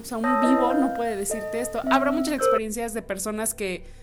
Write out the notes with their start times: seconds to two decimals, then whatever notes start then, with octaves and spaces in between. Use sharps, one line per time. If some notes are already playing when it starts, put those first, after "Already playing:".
0.24 C#5 A5 D#6 E6 G6 A#6
0.43 E4 B4 D#5
0.66 F5 G6
1.30 A4 D#5
1.84 C4 E5
2.38 A#4 C5 E6 G6